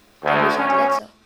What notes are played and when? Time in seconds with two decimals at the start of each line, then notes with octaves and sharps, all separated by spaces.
0.23 D2
0.56 C#4